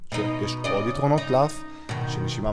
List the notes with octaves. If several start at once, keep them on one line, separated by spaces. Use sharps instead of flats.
B2 D#4
C#3 D5 D#5
D#4
B2 D#3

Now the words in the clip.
שיש עוד יתרונות לאף, שנשימה